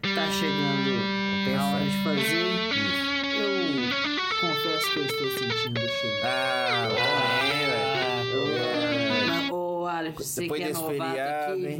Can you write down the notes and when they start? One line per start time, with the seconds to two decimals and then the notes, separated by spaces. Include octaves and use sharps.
0.05 G3
2.17 A3
2.71 C#4
3.24 C#4
3.78 B3
3.91 C#4
4.04 D4
4.17 F#4
4.31 A4
4.84 G4
4.97 G4
5.10 A4
5.24 G4
5.37 G4
5.50 A4
5.77 C#5
6.73 G4
6.85 A4
6.97 B4
7.41 G4
7.50 A4
7.95 F#4
8.03 G4
8.56 F#4
8.74 D4
8.92 C#4
9.10 B3
9.28 C#4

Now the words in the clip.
tá chegando na hora de fazer, Isso. eu confesso que eu estou sentindo cheio. Ah, também, velho. Eu- é. Mas, ô Alex, você Depois que é novato aqui, hein?